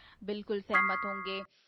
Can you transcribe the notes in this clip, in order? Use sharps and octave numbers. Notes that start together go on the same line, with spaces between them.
C#6 D#6 F6 G#6 B6 C7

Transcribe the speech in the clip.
बिल्कुल सहमत होंगे